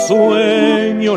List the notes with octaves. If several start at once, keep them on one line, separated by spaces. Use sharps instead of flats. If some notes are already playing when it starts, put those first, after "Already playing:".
Already playing: E5
A#4
D#4
D#4
D4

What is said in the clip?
sueño